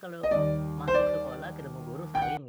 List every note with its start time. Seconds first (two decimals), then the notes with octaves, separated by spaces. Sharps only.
0.23 D#5
0.31 D#2 D#3 G3 D5
0.88 C5
0.94 D5
2.15 G5
2.22 F#5